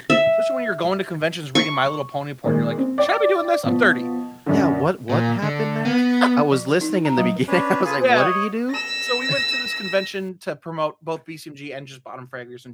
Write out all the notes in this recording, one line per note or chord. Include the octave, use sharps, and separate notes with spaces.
E5
C#6
A#2 D#3 G#3
C4
D5 G5
B2 F3
F#2 D3
A#2
D3
B3
F3
D#4
A#5
F#3
C#4 D4 B4
F4 G#4 A4 B4
G#4
C#5 D#5
E6 A#6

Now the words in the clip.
Especially when you're going to conventions reading My Little Pony porn. You're like, should I be doing this? I'm 30. Yeah, what what happened there? I was listening in the beginning. I was like, Yeah. what did he do? So we went to this convention to promote both BCMG and just bottom fraggers in